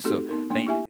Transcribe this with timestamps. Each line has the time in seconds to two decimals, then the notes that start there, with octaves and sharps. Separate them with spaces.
0.04 A3 C4 D#4 F#4 G4 A4
0.29 B3 D#4 A#4
0.50 A3 A#3 D4
0.67 E4 G4 E5 G#5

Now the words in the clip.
ça. Ben,